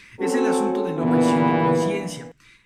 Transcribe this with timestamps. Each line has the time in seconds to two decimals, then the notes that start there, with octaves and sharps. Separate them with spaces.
0.19 C4 C#4 F#4 A4
0.98 G2 A#2 E3 B3